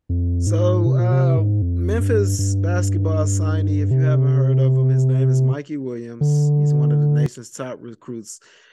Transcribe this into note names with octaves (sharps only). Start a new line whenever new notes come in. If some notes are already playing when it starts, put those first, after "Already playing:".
F2
G#2
C3
A#2
C3
G#2
F2
G2
G2
C3
D3